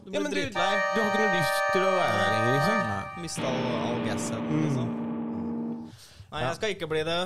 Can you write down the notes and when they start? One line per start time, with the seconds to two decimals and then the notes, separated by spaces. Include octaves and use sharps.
0.55 D5 D#5 G5 A#5
3.37 E3 A#3 D4 D#4 F4 G#4